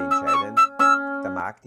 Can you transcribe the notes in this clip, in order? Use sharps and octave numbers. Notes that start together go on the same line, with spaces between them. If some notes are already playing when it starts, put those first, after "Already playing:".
Already playing: C#4
E6
E6
C#6
E6
C#4 E6